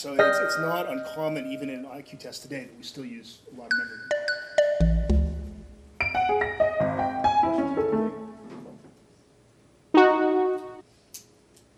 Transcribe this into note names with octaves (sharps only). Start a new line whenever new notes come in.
D#5 F6 G6 A#6 B6
F#6
D5
F#6
D5
A1
C#2
D7
F#5
G#4
A#6
D#5
G#1
G5
G#5
E4
C#4
A4
A3
D#4 F#4